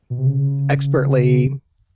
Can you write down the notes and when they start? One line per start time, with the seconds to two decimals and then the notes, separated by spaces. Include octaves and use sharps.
0.10 B2
0.18 C3
0.27 C#3